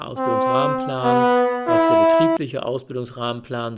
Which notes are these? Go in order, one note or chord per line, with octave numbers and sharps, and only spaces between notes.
C4
B3
E4